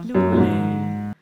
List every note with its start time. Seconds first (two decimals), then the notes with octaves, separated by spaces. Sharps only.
0.15 F#2
0.32 A#2
0.37 G#2